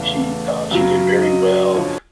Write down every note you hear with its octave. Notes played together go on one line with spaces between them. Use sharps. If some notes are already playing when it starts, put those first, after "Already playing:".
Already playing: E2 C#3 E3 A3
F#2 C#3 F#3
D#5
D3 F3 C#5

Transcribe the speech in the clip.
she uh, she did very well.